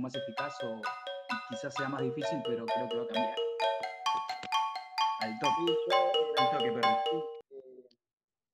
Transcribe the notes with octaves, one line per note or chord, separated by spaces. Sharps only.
C#5
F#5 B5 D#6 F#6
C#5
F#5 B5 D#6 F#6
C#5
F#5 B5 D#6 F#6
C#5
F#5 B5 D#6 F#6
A#4
C#5 E5 A5
A#4
C#5 E5 A5
A#4
C#5 E5 A5
A#4
C#5 E5 A5
F#5
A5 C#6
F#5
A5 C#6
F#5
A5 C#6
F#5
A5 C#6
A#4
D5 G5 C6
A#4
D5 G5 C6
A#4
D5 G5 C6
A#4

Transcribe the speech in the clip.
más eficaz o, y quizás sea más difícil, pero creo que va a cambiar. Al toque. Sí, yo, eh, al toque, Perry. Sí, eh,